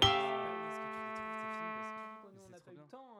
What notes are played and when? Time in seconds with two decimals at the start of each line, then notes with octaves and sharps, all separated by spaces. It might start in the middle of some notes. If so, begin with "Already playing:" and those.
0.02 A3 G4 E5 F5 G7